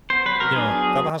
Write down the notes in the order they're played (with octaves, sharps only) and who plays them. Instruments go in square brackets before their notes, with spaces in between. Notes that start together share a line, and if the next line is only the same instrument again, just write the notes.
[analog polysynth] B3 [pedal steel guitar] C5
[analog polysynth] F#3 [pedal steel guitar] B4
[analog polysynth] F#4 [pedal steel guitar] A#4
[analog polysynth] D4 [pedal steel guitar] G#4
[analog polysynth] B3
F#3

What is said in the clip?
Joo, tämä on vähän